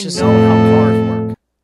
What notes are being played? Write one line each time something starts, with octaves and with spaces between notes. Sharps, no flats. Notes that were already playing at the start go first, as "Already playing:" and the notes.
F2 A2 A4